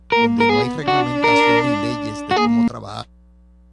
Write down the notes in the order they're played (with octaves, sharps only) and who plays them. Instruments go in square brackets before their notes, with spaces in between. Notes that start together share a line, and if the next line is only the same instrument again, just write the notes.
[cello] A#3 [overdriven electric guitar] A#4
[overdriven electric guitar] A#4
[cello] B3 [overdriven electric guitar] G#4
[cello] D4 [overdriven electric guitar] F#4
[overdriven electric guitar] A#4
F#4
[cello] A#3 [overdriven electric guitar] G#4